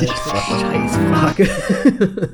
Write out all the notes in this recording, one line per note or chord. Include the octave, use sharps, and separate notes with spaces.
D#5 C6 D6 A6
F5 G#5 C#6
G3 A#3 D6
C#2 G#3 B3 G#5 D7
G2 E3
A#1 A#2 D#4 D#6 G6 F7